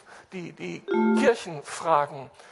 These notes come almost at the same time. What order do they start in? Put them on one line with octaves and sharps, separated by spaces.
G4 F4 A3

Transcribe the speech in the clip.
die, die Kirchen fragen